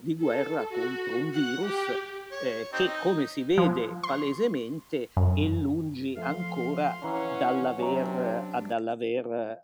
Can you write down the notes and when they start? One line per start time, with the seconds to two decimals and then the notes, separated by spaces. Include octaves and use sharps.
0.22 A4
0.72 F#4
1.34 F#5
1.65 G4
2.32 C#5
2.73 C4 D#4 G4
2.85 D#4
3.58 F3
4.03 C6
5.17 F#2
6.17 F3 A3 F5 C6
7.03 E3 C#4 F#5 A#5
7.78 C3 F#3 C#4 D4 C#5 A#5